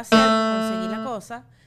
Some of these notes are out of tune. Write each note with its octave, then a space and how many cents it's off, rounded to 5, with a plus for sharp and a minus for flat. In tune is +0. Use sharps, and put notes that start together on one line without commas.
A3 +10